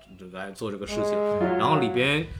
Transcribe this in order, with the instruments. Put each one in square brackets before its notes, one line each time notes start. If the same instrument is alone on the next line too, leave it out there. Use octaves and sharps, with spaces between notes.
[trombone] G#3
[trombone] F#3 [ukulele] F4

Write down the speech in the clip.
就来做这个事情，嗯。然后里边